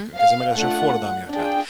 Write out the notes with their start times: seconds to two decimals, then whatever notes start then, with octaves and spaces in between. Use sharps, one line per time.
0.17 F5
0.56 A3 D4 F4 F#5
1.33 D4 F4 G#4 G5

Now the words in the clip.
nekünk. Ez egy meglehetősen forradalmi ötlet.